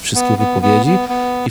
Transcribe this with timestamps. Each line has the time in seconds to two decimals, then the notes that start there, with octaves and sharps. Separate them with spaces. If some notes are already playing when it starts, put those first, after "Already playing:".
0.15 B3
0.39 B3
0.62 B3
0.86 B3
1.09 B3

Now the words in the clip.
wszystkie wypowiedzi i